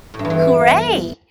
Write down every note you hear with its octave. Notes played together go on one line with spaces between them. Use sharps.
A2
G2
E2
E3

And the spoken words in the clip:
Hooray!